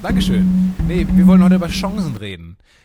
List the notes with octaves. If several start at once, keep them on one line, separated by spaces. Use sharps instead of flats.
F#3
F#3
E3
G3
F#3
G3